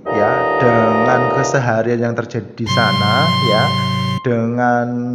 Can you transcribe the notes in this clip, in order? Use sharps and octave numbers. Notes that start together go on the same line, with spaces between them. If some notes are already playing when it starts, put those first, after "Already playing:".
D#2 D3 E3 F3 D#5 A#5
G#2 C3 F#3 C6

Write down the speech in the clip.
ya dengan keseharian yang terjadi di sana ya dengan